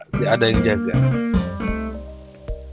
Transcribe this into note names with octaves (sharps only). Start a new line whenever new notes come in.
D3 G3
F2 A#3
C3 A#3
C4
A#3
F2 G3
A3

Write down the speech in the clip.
bisa. ada yang jaga.